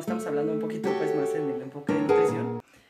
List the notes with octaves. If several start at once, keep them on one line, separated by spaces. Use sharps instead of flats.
A3
F#4 G4 A4 C#5
D2 C4 D4 A#4 C#5
G#4 A#4 B4 C#5 F#5 A5
A#2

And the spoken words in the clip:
estamos hablando un poquito pues más en el enfoque de nutrición,